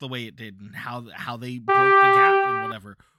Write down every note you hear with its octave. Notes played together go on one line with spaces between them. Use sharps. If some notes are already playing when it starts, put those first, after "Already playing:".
G4